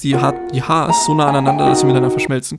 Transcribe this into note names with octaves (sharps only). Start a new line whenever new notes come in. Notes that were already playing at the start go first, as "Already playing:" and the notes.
F4 A#4 F#5
A#5
G#5
G5
D#4 F#4 A#4 D#5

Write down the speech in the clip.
die, H die Hs so nah aneinander, dass sie miteinander verschmelzen